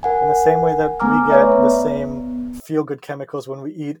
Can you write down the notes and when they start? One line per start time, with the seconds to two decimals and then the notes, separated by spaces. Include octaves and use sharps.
0.03 A#4 F#5 G#5
1.00 A3 B3 G#5 A#5 D6 F6
1.30 B4 C#5 D5 E5 A#5
1.52 B3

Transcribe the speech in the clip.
In the same way that we get the same feel good chemicals when we eat